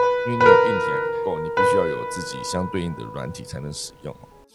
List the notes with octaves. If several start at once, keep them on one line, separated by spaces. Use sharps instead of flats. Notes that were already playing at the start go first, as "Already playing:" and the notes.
Already playing: B4
B4
A#4
B4